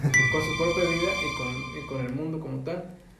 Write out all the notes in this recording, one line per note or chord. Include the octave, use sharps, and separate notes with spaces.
C#2 A#2 C6 D6 B6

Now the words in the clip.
con su propia vida y con, y con el mundo como tal.